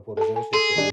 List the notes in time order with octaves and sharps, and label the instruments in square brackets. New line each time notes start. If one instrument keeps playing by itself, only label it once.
[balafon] A4 A5
G#5
[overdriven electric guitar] G#4 [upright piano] A4 [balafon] C6
[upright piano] D#3 G3 D4